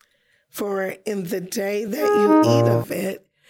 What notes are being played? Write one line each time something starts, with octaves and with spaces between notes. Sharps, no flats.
G#4
D#4
A#2